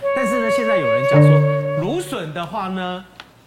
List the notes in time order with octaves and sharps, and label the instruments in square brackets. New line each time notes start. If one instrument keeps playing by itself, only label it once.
[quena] C#5
[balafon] D3 D4 D5